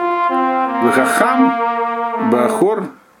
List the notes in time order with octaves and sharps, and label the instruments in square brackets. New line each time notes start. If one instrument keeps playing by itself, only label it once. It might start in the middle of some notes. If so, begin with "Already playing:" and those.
Already playing: [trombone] F4
C4
A#3
A3